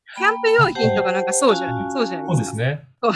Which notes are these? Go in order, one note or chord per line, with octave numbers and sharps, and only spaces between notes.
A#3 G5 B5
G4 C5 F#5 G5 A5
C#4 F4 F#4 F5 G#5 A5